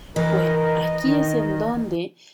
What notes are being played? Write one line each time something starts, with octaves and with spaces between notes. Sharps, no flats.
E3 A#4 D#5
D#3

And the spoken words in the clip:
Bueno, aquí es en donde